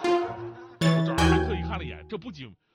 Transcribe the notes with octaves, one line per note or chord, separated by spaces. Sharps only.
F4
E3 C#5 A6
D#2 E3 F#4 G5 G#5 G6